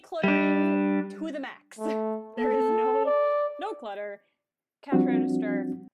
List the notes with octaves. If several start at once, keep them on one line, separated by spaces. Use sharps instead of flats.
G3 D4
A3
A4
D5
F3 G3 C4 D4 F#4